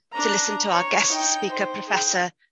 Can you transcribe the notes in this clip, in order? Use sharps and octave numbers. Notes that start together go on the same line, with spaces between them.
D4 A#5
C#5
D#4 G5
C5
G#4 G5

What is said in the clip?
to listen to our guest speaker, Professor